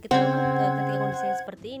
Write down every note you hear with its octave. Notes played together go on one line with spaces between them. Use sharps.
C#3 C4 C5 F#5 G#6